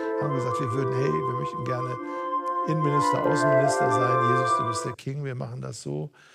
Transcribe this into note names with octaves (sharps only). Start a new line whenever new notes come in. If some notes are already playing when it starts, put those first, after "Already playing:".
Already playing: E4 A4 C5
D6
F4 B4 C6
D6
E4 G4 B4 D6
C6
F4 B4 C6
C6
E4 B4 C6
D6
C6
D4 F4 C5
F4 C5
D4 F4 B4 C6
B5
D4 F4 A4 C5
E5
D4 G4 C5 F5
F5
D6
F4 A4 C5
E4 B4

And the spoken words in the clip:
haben gesagt, wir würden, hey, wir möchten gerne Innenminister, Außenminister sein. Jesus, du bist der King, wir machen das so.